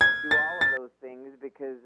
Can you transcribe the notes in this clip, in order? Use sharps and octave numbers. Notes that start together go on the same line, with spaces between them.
G#6
A6
A6